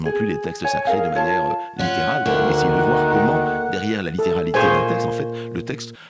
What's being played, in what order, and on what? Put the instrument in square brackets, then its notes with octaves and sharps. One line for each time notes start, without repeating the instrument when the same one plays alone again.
[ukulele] G#4
C#5 G#5
G#4 A#4 F5
F4 C#5 F5 A5
[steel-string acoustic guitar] C#4 F4 [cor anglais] F#5
[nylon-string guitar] D2 [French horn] D#3 [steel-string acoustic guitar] A#3
[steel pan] A4
[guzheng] A#2 A#4 C#5 [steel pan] G#4 C5 G#5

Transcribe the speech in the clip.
non plus les textes sacrés de manière euh, littérale, mais essayer de voir comment derrière la littéralité d'un texte, en fait, le texte